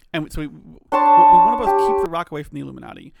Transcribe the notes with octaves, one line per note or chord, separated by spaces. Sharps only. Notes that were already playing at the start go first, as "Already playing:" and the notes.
D4 C#5 A5 C6
G4